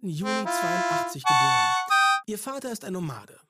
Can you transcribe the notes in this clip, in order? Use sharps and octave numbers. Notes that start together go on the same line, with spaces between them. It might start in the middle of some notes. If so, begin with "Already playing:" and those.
C4
E4 F4
F#5 A5 C#6
G5 D#6